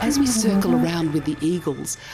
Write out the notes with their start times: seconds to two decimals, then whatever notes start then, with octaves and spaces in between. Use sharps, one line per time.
0.05 D4
0.14 C#4
0.24 B3
0.34 A3
0.44 G3
0.66 B3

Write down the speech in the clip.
As we circle around with the eagles,